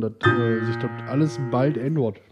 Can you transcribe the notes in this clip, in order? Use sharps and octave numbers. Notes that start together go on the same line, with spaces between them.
A#2 D#6 G6 A6